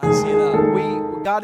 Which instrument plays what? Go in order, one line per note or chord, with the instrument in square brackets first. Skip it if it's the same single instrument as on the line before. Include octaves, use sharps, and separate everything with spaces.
[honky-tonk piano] D#2 D#3 G#3 [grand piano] G#4
[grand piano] G#4
[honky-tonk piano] D#3 G#3 [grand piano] A4